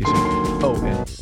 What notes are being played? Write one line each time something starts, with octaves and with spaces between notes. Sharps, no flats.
D#2 D3 F#3 C6
C6
B2 F#3